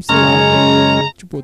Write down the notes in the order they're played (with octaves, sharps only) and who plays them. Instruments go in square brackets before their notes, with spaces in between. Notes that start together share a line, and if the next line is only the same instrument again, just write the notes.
[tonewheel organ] F#2 G#3 C#4 [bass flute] C#3 [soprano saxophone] A#5